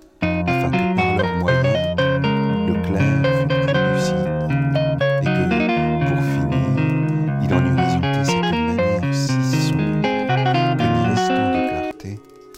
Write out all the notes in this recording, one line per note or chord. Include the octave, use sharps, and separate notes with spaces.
F2 D#4
C3 F4
F#3 F4
F2 F#4
C5
F2 A#4
C3 C5
C#5
F2 D#5
C#3 C5
G#3 A#4
F2
F2
C#3
D#2 C5
C#3 C5
C#5
F#3 C5
D#2
D#2
C#3
D#2 D#5
C#3 C#5
F#3 D#4
A#3 F4
D#4
F4
D#2
C#3
C#2
C3
D#3
C#2
C#2
C3
F2 F#4
C#3 G#4
F3 A#4
G#4
A#3 A#4
F2 C5
C#3
C3
D#3
G#3
C4 G#4
C3 F#4
G#4
F#4
D#3 F4
A#2 F4
F#3
F#4
C4
D#4